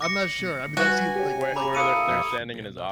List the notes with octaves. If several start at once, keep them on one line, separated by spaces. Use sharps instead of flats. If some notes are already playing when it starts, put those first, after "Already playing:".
D6 A#6 C#7
G3 F#4 B4 G#5
G4 C#5
A#5 B5 D6
A#3 E4 A4 D#6 C#7 D#7